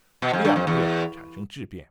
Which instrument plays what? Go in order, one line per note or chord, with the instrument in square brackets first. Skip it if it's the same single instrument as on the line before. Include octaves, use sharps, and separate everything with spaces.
[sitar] B2
F2
G2
F2
E2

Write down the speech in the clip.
量变产生质变。